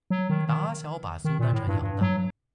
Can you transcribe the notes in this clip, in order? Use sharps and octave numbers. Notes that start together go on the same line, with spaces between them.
F#3
D#3
D#3
D#3
A#2
A2
G2
G2
F#3